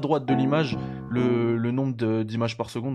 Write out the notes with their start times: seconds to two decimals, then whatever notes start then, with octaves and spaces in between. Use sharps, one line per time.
0.28 C3 E3 A3 F#5
0.72 C2
1.15 C3 E3 A3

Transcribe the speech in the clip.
droite de l'image le, le, nombre d'images par seconde.